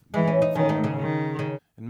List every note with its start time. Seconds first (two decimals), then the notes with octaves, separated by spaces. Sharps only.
0.14 E3 G#3
0.27 C#4
0.42 D#4
0.55 D#3 C#4
0.69 A3
0.84 C#3
0.98 D#3
1.39 C#3